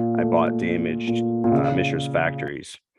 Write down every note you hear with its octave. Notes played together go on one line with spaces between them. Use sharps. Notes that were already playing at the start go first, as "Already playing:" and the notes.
Already playing: A#2
A3
A#2
A#2
C#3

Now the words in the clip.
I bought damaged uh, Mishra's factories